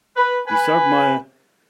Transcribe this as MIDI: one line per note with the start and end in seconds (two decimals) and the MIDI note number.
0.16 0.38 71
0.46 1.13 71
0.46 1.13 80